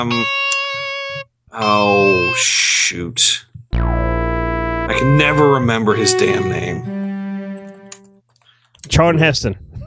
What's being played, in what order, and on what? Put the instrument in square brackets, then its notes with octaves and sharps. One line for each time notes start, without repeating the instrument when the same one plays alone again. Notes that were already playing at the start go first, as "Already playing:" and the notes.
[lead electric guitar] C#5
C5
[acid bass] A#1 [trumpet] E4
[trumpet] C5
[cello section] F#4
G3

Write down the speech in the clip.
um oh shoot. I can never remember his damn name. Charlton Heston.